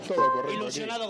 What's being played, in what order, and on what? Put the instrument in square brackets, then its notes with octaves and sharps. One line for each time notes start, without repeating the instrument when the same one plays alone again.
[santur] C5